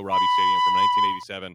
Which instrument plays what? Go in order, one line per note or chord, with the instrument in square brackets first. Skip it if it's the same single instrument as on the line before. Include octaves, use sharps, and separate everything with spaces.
[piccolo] B5